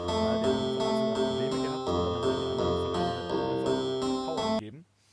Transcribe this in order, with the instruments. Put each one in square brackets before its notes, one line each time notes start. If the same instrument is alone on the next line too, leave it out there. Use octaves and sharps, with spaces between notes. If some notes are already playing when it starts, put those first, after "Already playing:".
Already playing: [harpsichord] F2
A3
C3
A3
C3
C4
F2
C3
F2
F3
C2
C3
C4
A3